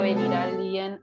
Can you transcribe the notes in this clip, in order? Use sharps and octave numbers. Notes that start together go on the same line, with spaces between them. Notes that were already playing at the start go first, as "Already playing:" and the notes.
Already playing: C3 G#3 B3
A4